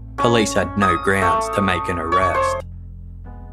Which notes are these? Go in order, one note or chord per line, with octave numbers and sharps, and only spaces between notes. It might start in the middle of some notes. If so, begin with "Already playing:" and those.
C#4
D#6
A3
C#5
C5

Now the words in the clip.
police had no grounds to make an arrest.